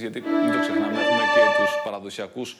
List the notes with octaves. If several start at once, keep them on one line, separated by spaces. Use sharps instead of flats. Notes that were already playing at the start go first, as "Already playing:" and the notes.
D4 E4
D5 A5